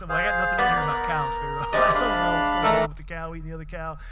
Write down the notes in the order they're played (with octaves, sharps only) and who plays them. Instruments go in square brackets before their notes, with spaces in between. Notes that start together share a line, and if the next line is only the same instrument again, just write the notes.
[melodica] G#4 C5 F5
[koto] B3 [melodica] D5 B5
[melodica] A#4
[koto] C3 G#3 D#5 [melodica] G4 D5
[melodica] D4 F5 B5
[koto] D#3 A3 A#5 [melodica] A4 A#4